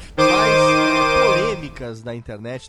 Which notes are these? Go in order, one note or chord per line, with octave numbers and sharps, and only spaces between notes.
D#3 C5 D6 D#7